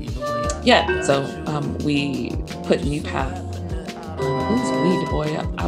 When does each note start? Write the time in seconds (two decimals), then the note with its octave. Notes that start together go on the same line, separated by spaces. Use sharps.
0.21 D5
0.72 G#5 B5 E7 F#7
0.88 F#4 A#5 G6 E7
4.19 C3 G4 B5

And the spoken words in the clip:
yeah, so um, we put New Path. Um, who's we, the boy? I,